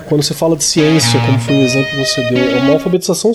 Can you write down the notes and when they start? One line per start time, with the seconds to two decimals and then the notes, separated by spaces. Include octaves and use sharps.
0.78 C#4 G#4
1.03 A#2
1.49 D#5
2.36 C#4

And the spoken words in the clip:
Quando você fala de ciência, como foi o exemplo que você deu, é uma alfabetização